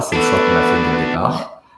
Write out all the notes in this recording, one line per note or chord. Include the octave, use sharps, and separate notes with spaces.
B3 D4 F#4 A4 B4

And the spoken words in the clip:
C'est le choix qu'on a fait dès le départ.